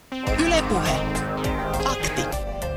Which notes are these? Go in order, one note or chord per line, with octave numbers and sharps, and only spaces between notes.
C4
G#2
D#3
G#1
C4
G#2
D#3
G#1
G#4
D#3